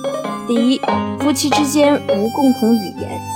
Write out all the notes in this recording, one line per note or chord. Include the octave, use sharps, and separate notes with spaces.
C#5
D#5
G#3 F5
C#4
G#5
G#3 A#5
C#4
G#3 G#5
C#4
C#5